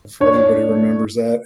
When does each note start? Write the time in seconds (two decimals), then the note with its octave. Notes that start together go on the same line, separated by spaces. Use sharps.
0.20 D4 C#5
0.44 D4
0.69 A3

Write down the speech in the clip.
If everybody remembers that.